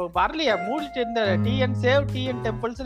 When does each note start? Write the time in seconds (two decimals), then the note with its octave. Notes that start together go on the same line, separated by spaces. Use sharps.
0.51 F5
1.25 G#2
2.26 B2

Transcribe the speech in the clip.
வரலையா. மூடிட்டு இருந்த டிஎன் சேவ் டிஎன் டெம்பிள்ஸ்